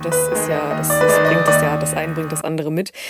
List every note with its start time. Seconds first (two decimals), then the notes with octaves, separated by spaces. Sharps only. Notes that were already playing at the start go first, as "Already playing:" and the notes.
Already playing: D#2
0.12 B4
0.32 D#3 G#3
0.51 D#5
0.70 D#2 D#5
0.90 D5
1.01 B4
1.08 G#3 D5
1.13 D#3
1.25 D#5
1.28 D5
1.48 D#2 D5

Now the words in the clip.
Das ist ja, das, das bringt das ja, das eine bringt das andere mit.